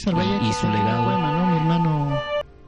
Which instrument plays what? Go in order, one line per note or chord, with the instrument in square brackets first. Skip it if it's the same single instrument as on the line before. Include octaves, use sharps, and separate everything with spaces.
[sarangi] B3 [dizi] A5
[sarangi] D5